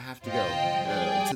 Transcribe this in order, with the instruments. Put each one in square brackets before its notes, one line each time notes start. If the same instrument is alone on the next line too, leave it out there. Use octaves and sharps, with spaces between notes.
[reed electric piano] G#2 [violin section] F4 C5 D#5 G5
[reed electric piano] C3
D3
F3
G3
[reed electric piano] F3 [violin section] G#4 D5 G5
[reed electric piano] G3
G3
G3